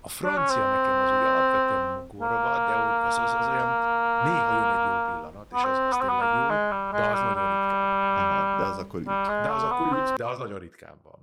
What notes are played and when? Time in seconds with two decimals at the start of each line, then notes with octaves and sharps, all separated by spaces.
0.24 D4
0.36 C#4
0.50 C4
2.21 A#3
5.54 B3
5.64 C4
5.92 B3
6.01 C4
6.09 B3
6.21 A#3
6.50 G#3
6.71 G3
6.92 G#3
7.13 G3
7.35 G3
9.07 G3
9.28 G#3
9.49 A3
9.71 B3
9.93 C4